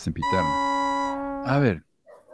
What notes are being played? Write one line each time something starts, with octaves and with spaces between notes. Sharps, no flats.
C#4 B5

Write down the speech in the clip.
sempiterna. A ver,